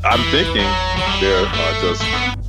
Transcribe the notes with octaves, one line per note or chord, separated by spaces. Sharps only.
E3
F#3
F#3
G3
A3
A3
B3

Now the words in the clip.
I'm thinking there are just